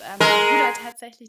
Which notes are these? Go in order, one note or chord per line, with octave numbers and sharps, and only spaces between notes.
G#3 A#4